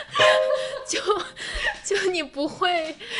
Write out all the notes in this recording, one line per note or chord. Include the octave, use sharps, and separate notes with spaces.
C5 D#5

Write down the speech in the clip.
就就你不会